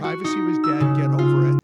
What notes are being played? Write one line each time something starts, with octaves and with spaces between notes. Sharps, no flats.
F#4
D#4
E6
C#3
F4